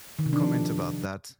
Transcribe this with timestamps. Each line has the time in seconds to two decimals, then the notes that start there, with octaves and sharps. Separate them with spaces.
0.19 D#3
0.26 C3
0.33 D4
0.40 F3